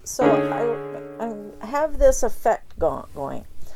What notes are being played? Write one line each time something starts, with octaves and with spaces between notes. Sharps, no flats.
D3 C#4 D#4 G#4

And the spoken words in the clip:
So I, I have this effect go- going.